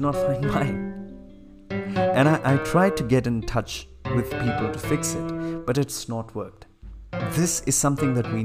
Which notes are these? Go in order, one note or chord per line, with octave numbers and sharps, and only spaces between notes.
F#3
G#3
G3
G3
F#3
E3
D#3
C3
D3
D3
D#3
E3
F3
E3
D#3
E3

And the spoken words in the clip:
not find mine. And I, I tried to get in touch with people to fix it, but it's not worked. This is something that we